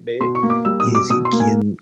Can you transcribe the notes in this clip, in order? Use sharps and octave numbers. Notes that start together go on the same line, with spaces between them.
B2 C6
C#6
A#3
D6
G3 E6
D#6
B2
D6
B2 D#6
C6
A#3
G#5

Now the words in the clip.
ve. Y ¿quién,